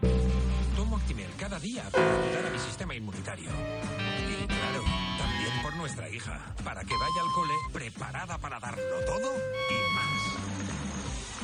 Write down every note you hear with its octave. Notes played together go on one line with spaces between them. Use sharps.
B1
A1 F#4 B4 C5
A1 D3 D#5
G3
G1 D#3 G3 B3 E4 C#6
B2 F#3 C#4
D#2 A#3 G#5 G#6 A#6
C6
C5
C#6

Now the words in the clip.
Tomo Actimel cada día para ayudar a mi sistema inmunitario. Y claro, también por nuestra hija, para que vaya al cole preparada para darlo todo y más.